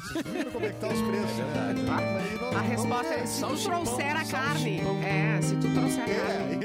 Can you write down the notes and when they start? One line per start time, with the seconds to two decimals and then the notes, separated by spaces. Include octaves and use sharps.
0.25 D#4 C5
0.58 A#2
0.90 A3 A#4
1.22 A#2
1.54 C4
1.76 C5
1.87 A2
1.98 D5
2.19 F#3 D5
2.36 D5
2.51 A2 A#4
2.68 C5
2.84 D4 A#4
3.16 A2
3.49 G3 A4
3.71 G4
3.81 A2
3.92 F#4
4.14 D4
4.46 D#3
4.77 G3 G4
5.10 D#3
5.42 C4
5.64 G4
5.75 D#4 F#4
5.86 G4
6.07 G3 A4
6.24 G4
6.39 C3 F#4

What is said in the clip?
Vocês viram como é que tá os preços, É verdade. né? Mas não- A resposta ver. é se tu trouxer a carne. É, se tu trouxer a É, carne.